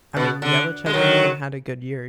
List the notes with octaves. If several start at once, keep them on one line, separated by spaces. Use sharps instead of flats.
B2
D3
G#3
D#3 F#3